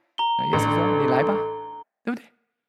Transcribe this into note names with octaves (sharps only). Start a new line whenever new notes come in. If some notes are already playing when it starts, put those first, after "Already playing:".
A#5 G7
A1 D4 A4